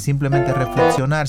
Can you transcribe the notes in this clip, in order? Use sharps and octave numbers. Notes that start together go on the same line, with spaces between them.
F4 A4 C#5 E5
F5 D6
B3 G5
E3 B3 A#4 C5 D#5 F5 G5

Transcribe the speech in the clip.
simplemente reflexionar